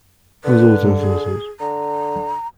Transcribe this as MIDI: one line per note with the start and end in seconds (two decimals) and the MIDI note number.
0.44 1.32 50
0.44 0.85 71
0.98 1.50 68
1.60 2.34 50
1.60 2.48 82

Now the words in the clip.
あそうそうそうそう。